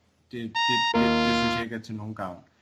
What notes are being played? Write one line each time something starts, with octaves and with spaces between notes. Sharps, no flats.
A#5
D#2 F4 A#4